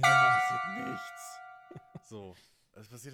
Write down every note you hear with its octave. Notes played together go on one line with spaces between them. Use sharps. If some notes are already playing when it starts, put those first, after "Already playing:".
F5 F#5 D6 F6 B6 C#7